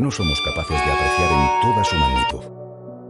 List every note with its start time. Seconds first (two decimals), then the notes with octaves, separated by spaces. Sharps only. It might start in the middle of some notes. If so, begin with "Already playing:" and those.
0.20 D6
0.71 F#4 G#5
1.31 A#5
1.85 A#4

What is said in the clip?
no somos capaces de apreciar en toda su magnitud.